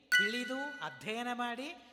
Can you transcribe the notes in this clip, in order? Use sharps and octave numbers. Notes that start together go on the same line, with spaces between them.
F#6 B6 F#7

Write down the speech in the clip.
ತಿಳಿದು ಅಧ್ಯಯನ ಮಾಡಿ